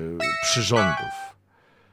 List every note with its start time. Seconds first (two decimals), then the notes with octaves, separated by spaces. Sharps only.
0.20 E5 E6 A#6 C#7
0.76 E5 G#5 C#6 D6 F#6 B6
0.97 G5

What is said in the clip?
przyrządów.